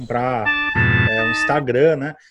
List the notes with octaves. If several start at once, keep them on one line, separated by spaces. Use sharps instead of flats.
D4 A5
F2 G#2 B2 A5
D#4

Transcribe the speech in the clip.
comprar é, um Instagram, né?